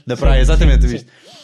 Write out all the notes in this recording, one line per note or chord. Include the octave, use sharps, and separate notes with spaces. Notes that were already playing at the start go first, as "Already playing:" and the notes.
F#1
G#1